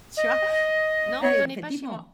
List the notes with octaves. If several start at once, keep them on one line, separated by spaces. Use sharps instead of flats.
D#5
C#5